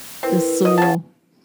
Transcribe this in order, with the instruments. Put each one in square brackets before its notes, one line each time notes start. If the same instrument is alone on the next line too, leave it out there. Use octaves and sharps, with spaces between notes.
[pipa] C4 [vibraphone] E4 A#4 B4
[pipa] D#5
[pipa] C#3 A5 [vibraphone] F#5